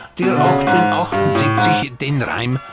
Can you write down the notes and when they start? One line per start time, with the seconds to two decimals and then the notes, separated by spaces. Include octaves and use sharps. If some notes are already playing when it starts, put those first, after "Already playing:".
0.22 B2
0.36 D3
0.44 C#3
0.67 G#2
1.12 G2
1.35 A2
1.57 G#2